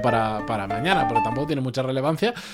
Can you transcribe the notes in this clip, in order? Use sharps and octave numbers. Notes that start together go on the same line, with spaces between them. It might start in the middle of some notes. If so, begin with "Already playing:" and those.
Already playing: D#5
A4
D4
A4 F5
G5
D4
A5
D4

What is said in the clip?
para, para mañana, porque tampoco tiene mucha relevancia,